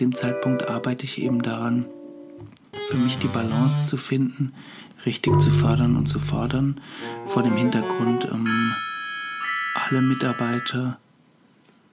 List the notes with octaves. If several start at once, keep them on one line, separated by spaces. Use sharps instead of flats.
E4 G4 B4 D5
D4 F4 C#5
G#4
C3
G2
D3
G1 F4
A#2
G3
F3
A3
F#3
F#4
E6 F6 G#6 A6 C#7 D#7
D6 E6 A6 B6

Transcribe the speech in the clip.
dem Zeitpunkt arbeite ich eben daran, für mich die Balance zu finden, richtig zu fördern und zu fordern, vor dem Hintergrund, ähm, alle Mitarbeiter